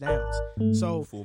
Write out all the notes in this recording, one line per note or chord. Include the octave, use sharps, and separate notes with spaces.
G#1 A#4 D5 A5 F#6
G#2 A3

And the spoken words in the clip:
downs. So Fool